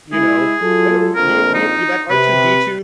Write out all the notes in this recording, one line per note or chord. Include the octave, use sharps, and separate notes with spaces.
G#3 E4 G#4
F#3 F4 A4
A#1 F2 A#4
D#4
C3 B4